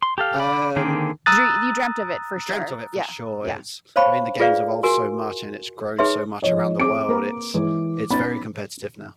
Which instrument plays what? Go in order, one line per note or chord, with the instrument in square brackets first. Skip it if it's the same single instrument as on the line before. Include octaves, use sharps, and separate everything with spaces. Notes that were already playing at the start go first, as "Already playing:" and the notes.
[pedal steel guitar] C6
G4 A4 F5
D5 B5
D3 D#3 A#3 C4 G#4
[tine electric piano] A#5 D#6 E6 F#6 A6
[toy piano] C5 C#5 F5 A5 B5 C#6
F4 G#4 B4 D5 F5
F#4 A#4 G#5 C6
D#4 G#4 B4 C#5 E5 C6
[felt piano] F3 C#5 D#5
[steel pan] C4 G#4 [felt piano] D6 D7
[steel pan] A#3 A#4 B4
[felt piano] E3 [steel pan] G#3 C#5
[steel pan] B3 C#4 D#4 [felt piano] B5 A6